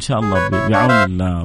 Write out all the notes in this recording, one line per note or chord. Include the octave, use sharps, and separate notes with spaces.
G#4
B4 C#5
E4 C#5
D4 C#5
C5 E5 F5